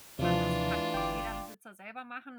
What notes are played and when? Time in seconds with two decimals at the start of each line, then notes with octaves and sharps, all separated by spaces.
0.19 D#2 C3 E3 F3 D4 F4
0.94 G1 G5 D6